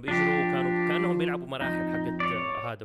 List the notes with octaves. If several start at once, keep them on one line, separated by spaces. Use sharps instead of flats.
F3 D4 G4
F2 D#4
C#5 D5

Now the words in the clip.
بيجروا وكانوا كأنهم بيلعبوا مراحل حقت آه، هذا